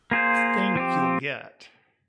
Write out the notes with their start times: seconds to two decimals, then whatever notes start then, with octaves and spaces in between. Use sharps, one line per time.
0.11 A#3 F4 G#4 C5
0.76 F3 C4 G4